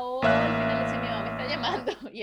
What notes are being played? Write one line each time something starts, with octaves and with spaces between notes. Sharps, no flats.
A1 A#3 E5 F5 F#6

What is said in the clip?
O, al final decía mi mamá me está llamando, y